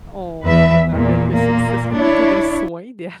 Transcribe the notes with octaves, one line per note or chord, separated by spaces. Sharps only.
E2 E3 B4 E5
E2 A#2
A#2 A#3
D4 E4 C#5